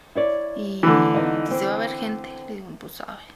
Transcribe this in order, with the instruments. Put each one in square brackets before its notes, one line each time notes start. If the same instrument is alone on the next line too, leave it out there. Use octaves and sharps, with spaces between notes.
[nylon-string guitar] E4 C#5 D5
[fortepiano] D3 E3
[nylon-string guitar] B3 D#4 F5
C4